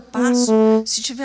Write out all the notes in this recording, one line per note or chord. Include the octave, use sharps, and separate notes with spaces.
B3
A3